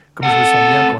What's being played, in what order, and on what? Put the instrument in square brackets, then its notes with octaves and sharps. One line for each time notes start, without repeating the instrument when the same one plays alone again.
[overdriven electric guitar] C4 F#5 [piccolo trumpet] A4